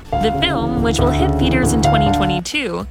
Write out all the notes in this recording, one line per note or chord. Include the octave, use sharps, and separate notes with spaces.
D2 F5
C#3
E3
D2
D2
C#3
E3
D2
D3 F5
D3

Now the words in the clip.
The film, which will hit theaters in 2022.